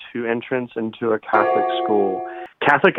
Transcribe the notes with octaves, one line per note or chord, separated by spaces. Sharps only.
F4 F#4 C5 E5 F#5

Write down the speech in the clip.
to entrance into a Catholic school. Catholic